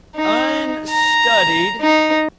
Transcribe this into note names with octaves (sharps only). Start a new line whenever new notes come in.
D#4
A#5
D#4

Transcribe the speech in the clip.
unstudied